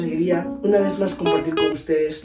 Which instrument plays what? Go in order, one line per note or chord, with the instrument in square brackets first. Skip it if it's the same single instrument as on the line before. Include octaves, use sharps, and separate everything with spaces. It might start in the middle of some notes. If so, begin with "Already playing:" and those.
Already playing: [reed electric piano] A3 B3
C#4
D4
[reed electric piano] E4 [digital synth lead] G#4
[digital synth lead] G#4